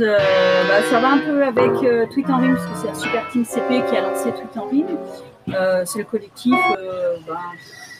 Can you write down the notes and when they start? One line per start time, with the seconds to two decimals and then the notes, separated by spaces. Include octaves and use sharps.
0.19 D#3 F#4 B4
1.57 G1 A#2
2.23 F3 D#4 F4 D#5
2.37 B4 D5 D#5
2.66 F#2 D3 D#4 D5 F5 E6
3.04 E3 A4
3.51 C#4 F#4 G4 C5 D5 F5
4.56 C4 G#4
4.75 F#3 A3 C#4 G4
5.06 B4
6.52 F4 F#4 D#5 C#6